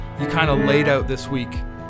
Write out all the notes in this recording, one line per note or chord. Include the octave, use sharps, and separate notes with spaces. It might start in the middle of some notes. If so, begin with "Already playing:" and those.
D3 E4
G#3 A3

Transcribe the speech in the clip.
You kind of laid out this week